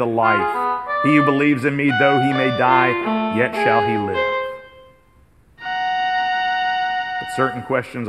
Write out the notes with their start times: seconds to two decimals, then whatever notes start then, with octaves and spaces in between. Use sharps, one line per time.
0.23 F4
0.39 G#4
0.54 B3
0.88 D5
1.08 D5
1.88 F#5
2.32 D5
2.68 F4
3.03 A3
3.55 G#4
4.14 C5
5.61 F#5 A#5